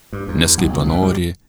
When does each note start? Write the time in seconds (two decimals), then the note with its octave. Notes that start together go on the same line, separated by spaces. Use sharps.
0.13 G2
0.28 E2
0.58 B1
0.73 C#2
0.88 B2
1.03 G3